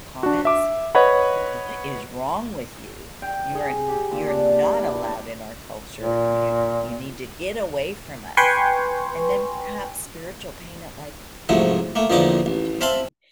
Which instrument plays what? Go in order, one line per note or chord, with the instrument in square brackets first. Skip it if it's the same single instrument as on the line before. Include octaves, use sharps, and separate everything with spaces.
[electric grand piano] D4 F#4
E5 D6
B4 C#5 D#5 F#5 B5
[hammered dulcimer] G5
G#4
G4
A#2
D4
A5
B2
E4
[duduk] A#2
[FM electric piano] B4 G5 G#5 C6 C#6
[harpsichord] C2 G#2 F3 F#3 A3
A3 A#3
E2 A#2 D3 F3 D#4 D6
A1
C4 E5 F5 A5 B5 C6